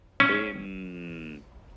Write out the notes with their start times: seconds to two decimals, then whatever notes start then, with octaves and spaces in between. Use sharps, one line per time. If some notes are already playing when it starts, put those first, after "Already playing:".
0.20 C#4